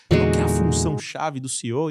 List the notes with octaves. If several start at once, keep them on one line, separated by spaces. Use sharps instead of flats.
E2 A#2 D3 G#3 D#4 F#4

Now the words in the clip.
Qual que é a função-chave do CEO?